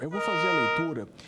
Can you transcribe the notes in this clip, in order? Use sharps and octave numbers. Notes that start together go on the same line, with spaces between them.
A#4 D#5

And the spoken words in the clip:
Eu vou fazer a leitura